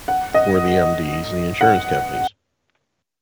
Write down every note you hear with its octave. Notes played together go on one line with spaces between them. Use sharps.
F#5
D#5
F#5